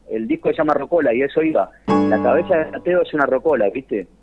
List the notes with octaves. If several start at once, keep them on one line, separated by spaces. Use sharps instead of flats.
G2 A3 D4 G#5 C#6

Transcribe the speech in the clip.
El disco se llama Rocola y eso iba. La cabeza de Mateo es una rocola, ¿viste?